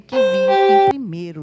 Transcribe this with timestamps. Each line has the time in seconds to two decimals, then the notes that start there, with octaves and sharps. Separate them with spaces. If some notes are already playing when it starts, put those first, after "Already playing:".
0.12 C5
0.49 G4